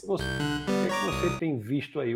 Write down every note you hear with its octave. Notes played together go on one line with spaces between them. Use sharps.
C2 G6
D3 F#6
G3 B3
C#5 A#5 D6
C2 D#6